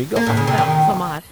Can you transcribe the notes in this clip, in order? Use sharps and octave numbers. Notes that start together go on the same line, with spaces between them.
A#3
A2
C#3
C3
D#3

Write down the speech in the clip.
mygg, altså. Ja, samme her.